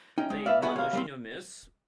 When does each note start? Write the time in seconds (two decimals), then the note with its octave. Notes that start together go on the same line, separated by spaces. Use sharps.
0.18 C#4 D#4 D#5 G5
0.30 G#3
0.46 B4 D5 E5 F5
0.62 B3 F#4 G#4 A4 B4 B5
0.76 C3 C#5 F5
0.93 G3 A#3 C4